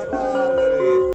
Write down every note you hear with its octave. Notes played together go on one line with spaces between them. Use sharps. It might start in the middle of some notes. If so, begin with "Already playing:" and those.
Already playing: C5
C#4
C5
C5
F#4